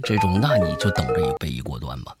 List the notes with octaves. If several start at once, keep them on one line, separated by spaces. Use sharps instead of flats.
B4
A5
C#4
D#5
G#4
C5
F#5
A#4
G5